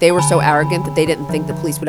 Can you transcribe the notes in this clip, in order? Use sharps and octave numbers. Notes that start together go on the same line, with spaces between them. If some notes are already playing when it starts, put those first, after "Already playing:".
A5
D3 G#5 B5
D3
D3
D3
D3
F3
F3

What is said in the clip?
they were so arrogant that they didn't think the police would